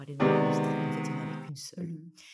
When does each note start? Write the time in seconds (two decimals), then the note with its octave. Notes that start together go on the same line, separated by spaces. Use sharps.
0.20 C3 D#3 G#3 B3 D5